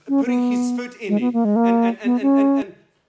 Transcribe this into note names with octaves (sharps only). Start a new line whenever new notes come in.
C#4
B3
G#3
B3
A#3
G#3
A#3
B3
C#4